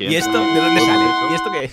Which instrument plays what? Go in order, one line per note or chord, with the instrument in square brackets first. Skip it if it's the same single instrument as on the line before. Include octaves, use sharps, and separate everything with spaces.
[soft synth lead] E4 [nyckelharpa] F#5 C6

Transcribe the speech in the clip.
¿Y esto de dónde sale? ¿Y esto qué es?